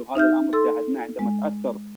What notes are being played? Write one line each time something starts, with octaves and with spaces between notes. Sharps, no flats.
D#4 E5 F6 G6
A4 C6 E6
G#3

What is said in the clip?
وهذا الأمر شاهدناه عندما تأثر